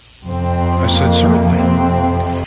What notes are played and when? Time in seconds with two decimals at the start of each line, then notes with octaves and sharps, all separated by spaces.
0.24 F2 C3 C4
0.88 A#3
1.53 C4